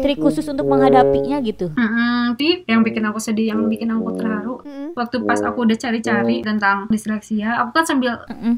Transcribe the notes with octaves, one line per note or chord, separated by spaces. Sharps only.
D#3
C#3
A#2
G#2
F#2
G#2
A#2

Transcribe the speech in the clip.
trik khusus untuk menghadapinya gitu. Mm-mm. Tapi yang bikin aku sedih, yang bikin aku terharu, Mm-mm. waktu pas aku udah cari-cari tentang disleksia, aku kan sambil Mm-mm.